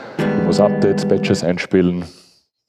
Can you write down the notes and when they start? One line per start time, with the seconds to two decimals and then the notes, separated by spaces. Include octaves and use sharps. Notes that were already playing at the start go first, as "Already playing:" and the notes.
0.19 D#3 G3 G#3 B3